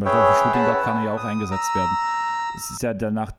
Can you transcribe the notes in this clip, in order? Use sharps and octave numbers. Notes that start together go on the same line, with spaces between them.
C#4 G#4 B4 C#5 E5 G5
C#4 F#5 A5 B5
B4
D#6
A#5 E6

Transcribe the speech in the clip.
Beispiel auf dem Shooting Guard kann er ja auch eingesetzt werden. Es ist ja danach.